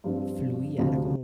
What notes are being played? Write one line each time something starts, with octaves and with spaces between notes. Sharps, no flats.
G2 F3 C4
D2 C3 F3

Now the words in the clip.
fluía, era como